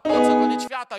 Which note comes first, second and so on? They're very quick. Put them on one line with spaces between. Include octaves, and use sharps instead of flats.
D#4 G#4 B3